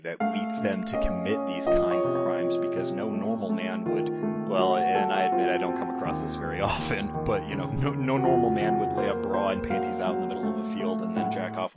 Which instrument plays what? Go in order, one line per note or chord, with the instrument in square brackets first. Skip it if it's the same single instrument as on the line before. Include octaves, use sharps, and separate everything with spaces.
[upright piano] A3 F5
A3
C#4 D#5
C#4
F3 D#5
C#5
C3
C#5
F3
C3
A3
A3
D#3 F4
A3
F#3 F#4
F#4
F#3 A4
F#4
C4 F4
C4
D#2
D#2
D#2
D#3
C#3
C#3
F#4
F2 F4
F2 F#4
A#3 C5
A#3 C5
F#3 F5
F#3
A3
A3
A2 F#5